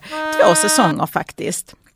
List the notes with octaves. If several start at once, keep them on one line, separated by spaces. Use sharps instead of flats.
D#4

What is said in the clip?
två säsonger faktiskt.